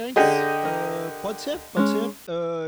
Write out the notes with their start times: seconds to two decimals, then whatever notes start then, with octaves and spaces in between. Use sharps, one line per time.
0.16 D3 G4 G#4 D#5
0.65 A#4
1.77 G#3 C#4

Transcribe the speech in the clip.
antes? Ah, pode ser, pode ser. Ah,